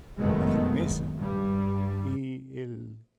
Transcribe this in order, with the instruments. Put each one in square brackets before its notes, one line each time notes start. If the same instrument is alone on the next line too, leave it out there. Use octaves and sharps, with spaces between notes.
[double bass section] F1 F#2 D#3 G#3 A3 B3
G2 G3